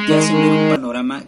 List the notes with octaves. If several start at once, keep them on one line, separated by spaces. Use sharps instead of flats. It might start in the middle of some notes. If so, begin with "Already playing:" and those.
Already playing: G#3
D#3
D#3